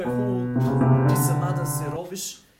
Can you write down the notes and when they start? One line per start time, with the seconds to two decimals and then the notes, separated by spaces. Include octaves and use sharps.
0.04 B2
0.56 C3
0.67 C#3
0.81 C3
0.93 C#3
1.05 D3